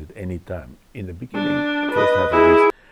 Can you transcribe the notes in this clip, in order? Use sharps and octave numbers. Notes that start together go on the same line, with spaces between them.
D4
B4 D#5
E4 G#4